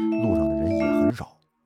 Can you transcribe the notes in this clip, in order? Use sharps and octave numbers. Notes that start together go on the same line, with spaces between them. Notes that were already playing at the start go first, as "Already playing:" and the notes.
Already playing: A3 E4
E5
D5
A3 D4 F4 E5